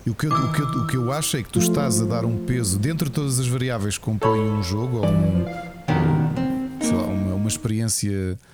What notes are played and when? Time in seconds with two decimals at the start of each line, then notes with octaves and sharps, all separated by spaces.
0.31 D#3 E3 D6 E6
1.55 F3 A3 F4
4.22 A4 C#5 B5
5.03 E3 D5
5.35 F3
5.47 F5
5.88 B2 D#3 D4 G4 A#4
6.36 C4
6.81 A#3 D#4